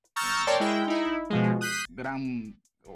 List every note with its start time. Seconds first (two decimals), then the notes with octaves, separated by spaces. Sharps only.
0.16 A#5 C#6 E6 F6 G6 A6
0.47 A#4 C#5 D5 G5 A5 C6
0.60 G#3 E4 G5
0.87 D#4 E4
1.30 B2 F3 G#3
1.61 D#6 F#6 G6 B6 C7 D#7